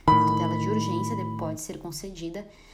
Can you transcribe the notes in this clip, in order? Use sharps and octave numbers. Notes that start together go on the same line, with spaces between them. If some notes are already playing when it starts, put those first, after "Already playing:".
A2 D#3 B5